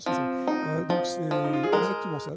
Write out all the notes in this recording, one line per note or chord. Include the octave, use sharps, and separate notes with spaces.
F3 C4
D#4
F3
F3
D#4
F4
G#4
G#3 A#4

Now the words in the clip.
Si c'est. Euh, donc c'est exactement ça.